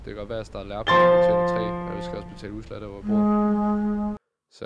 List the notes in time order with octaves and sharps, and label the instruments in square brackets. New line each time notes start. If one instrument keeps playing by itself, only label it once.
[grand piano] F3 C6 A6 G7
[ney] G#3